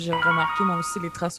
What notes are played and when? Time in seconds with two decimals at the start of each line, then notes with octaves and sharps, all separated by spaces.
0.13 B5
0.22 F6
0.31 C#6
0.40 A#5
0.49 D#6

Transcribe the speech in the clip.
j'ai remarqué moi aussi les traces